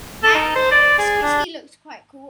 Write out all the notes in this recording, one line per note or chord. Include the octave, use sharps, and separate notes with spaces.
A4
D#4
C5
D5
G#4
D4